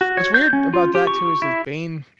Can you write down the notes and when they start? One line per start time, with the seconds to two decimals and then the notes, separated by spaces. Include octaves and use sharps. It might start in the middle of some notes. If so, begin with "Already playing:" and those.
0.01 F#4
0.17 C#5
0.34 G6
0.53 C#4
0.74 F4
0.95 G4
1.07 C#6
1.42 E4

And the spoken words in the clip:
What's weird about that too is that Bane,